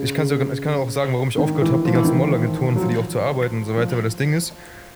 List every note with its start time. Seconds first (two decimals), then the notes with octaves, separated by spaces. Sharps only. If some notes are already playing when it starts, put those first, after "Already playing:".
Already playing: C#3
0.18 C#3
1.38 D#3
1.62 E3
1.85 F3
1.95 E3
2.05 D#3
2.14 E3
2.76 F#3
2.81 F3
3.77 F3